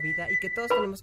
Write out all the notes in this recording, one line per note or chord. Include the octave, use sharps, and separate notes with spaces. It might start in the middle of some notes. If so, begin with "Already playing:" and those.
Already playing: B6
B4 B5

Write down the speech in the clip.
vida y que todos tenemos